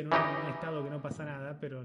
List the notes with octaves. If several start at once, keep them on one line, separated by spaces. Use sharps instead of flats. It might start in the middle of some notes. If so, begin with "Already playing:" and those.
E3 C#4 D#4 G4 D#5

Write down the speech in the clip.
en un estado que no pasa nada, pero